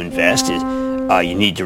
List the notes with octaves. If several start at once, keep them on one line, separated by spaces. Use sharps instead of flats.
C4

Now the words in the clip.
invest. Uh, you need to.